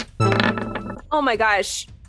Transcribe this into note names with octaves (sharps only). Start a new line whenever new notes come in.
A2 G3 E6